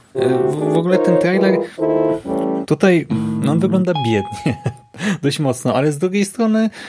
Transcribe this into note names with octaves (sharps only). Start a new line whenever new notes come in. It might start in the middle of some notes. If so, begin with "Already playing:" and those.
A2 C3 C4 F#4 G4
A3 D4 F#4 G#4
D#4 F4 A#4 C5 C#5
E3 G3 G#3 F4 A#4 B4
D#2 D#3 E4 F4 A4 C5
E3 G3 A3 C#4
A2 D#3
G#5